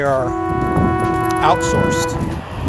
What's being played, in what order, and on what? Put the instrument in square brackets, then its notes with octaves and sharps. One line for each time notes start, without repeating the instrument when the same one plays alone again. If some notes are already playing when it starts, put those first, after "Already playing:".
[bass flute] E4 [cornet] F#4
[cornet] B4